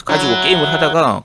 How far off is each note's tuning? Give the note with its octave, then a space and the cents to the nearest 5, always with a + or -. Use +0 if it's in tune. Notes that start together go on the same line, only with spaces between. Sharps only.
F#3 +0 E4 +0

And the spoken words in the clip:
가지고 게임을 하다가